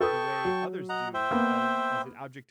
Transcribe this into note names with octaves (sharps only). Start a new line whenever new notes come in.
A4 B4 G5 A5 C#6 D#6
F#3
D#5 F#5 A#5
C5 E5 G5
A#3 B3